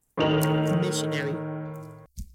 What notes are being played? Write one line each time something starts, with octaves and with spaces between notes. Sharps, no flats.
A2 D#3 D#4 A#4 F7 F#7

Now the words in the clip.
Missionary.